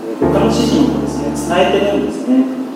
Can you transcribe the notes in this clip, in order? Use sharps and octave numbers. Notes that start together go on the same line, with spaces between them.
D2 D3 F3 A#3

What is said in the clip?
他の指針もですね伝えてるんですね。